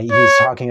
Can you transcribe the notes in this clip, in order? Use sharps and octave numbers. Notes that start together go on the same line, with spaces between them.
C#5